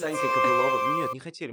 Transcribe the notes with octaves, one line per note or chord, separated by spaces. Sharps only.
C5 D6